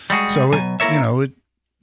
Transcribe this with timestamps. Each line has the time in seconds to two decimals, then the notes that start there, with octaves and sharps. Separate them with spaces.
0.10 G3 G#3 F#4 G#4
0.52 B2 F#3 G#5
0.80 A#3 E4 A4 A#4 C#5 E5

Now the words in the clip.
so it you know it